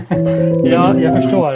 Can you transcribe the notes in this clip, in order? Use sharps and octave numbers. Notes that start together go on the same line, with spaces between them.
E3 C#5
C#5
E3 C5
B4
C3
C3
F5
B2 E5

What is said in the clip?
ja, jag förstår.